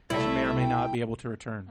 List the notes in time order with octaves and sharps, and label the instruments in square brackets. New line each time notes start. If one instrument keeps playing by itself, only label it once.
[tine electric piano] C2 [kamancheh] A3 E5 [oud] E4
[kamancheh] G5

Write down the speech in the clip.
She may or may not be able to return.